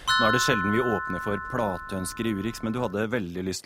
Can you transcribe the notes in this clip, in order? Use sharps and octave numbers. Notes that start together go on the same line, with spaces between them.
C6 E6 F#6 A6